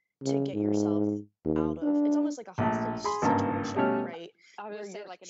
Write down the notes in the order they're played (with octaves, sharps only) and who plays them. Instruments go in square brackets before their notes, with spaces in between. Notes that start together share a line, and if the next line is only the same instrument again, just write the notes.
[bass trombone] C#3
G#2
D#2
D4
[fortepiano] A#1 A#2 A3
G#4 G#5 B5 C6
G#1 G2 C#3 A#3 A5 A#5
B2 G3 A3 C#4 C#5 F6